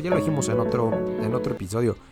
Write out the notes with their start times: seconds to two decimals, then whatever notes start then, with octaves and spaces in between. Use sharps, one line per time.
0.12 G#2 C#5
0.39 F#3
0.52 B4
0.65 A3
0.92 F#3 C#5
1.18 A3
1.32 B4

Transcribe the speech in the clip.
Ya lo dijimos en otro, en otro episodio.